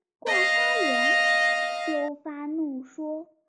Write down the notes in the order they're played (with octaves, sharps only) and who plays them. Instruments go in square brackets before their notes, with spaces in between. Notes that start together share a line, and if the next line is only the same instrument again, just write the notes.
[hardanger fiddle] D#5 F5